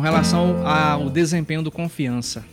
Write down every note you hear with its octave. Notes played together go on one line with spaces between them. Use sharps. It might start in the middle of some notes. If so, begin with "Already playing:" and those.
F2 A3 C4